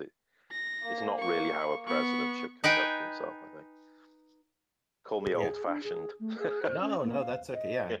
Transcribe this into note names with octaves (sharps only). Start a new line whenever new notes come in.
A#6
A#3
C#6
B3 C#6
D#4 B4 G5 G#5
G#4
D4
G#4
A3
G#4
C5
C#4
A#3
F5
D#5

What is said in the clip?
it it's not really how a president should conduct himself. I think. Call me yeah. old fashioned. no, no, that's okay. Yeah,